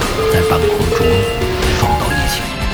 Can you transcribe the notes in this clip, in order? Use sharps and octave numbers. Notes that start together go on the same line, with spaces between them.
D#6
A4
G#4
A#4
F7
F#4
G#5
G#6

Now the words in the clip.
在半空中撞到一起，